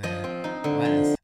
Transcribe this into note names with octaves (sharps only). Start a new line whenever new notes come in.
F3 D#5
C4
D#4
D3
F3